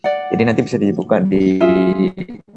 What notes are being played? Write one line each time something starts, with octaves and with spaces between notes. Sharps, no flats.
D5 F#5
F4 G#4 E5